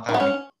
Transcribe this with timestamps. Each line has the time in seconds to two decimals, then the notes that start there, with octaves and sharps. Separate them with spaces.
0.09 D#3
0.14 B3
0.20 C#4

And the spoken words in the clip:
kali.